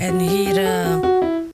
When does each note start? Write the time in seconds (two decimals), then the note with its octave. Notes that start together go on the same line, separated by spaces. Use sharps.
0.08 F#4
0.27 G4
0.46 G4
0.65 A4
0.84 F#4
1.03 F#4
1.22 E4